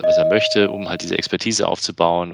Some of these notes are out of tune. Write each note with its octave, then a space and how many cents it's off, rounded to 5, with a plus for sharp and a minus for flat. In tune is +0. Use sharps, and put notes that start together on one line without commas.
D#5 +10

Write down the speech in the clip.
was er möchte, um halt diese Expertise aufzubauen.